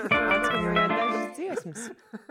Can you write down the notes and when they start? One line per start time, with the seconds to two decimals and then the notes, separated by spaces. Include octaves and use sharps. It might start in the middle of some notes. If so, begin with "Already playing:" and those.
0.11 A3 D4 F4 D5
0.31 D5
0.44 D5
0.50 F3 E5
0.76 E5
0.90 A3 D4 F4
1.02 D6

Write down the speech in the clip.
atskaņojot dažas dziesmas.